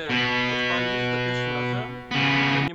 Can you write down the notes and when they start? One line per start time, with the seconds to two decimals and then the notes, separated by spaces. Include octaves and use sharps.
0.09 B2 B3
2.11 C#3 B3